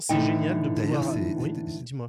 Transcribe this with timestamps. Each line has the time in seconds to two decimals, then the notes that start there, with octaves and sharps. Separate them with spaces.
0.09 A2 D3 E3 F#3 D#4 G5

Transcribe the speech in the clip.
c'est génial de pouvoir... D'ailleurs, oui, dis-moi.